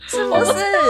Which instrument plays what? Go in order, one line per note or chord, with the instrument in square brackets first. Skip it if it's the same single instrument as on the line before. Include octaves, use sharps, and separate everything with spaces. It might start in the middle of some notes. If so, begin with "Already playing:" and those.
[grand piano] B3
G#2 D5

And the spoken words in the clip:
是不是？